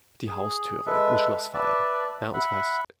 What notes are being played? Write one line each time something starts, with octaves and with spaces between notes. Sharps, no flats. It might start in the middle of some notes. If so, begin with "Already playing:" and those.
G#4
G#3 A4 B4 E5
B4 D5 E5 A5
E5 F#5 B5